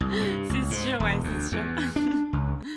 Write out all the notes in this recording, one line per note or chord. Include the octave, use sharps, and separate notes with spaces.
C2
G2
C#2
G#2
E1
D2
E2
D4
C#2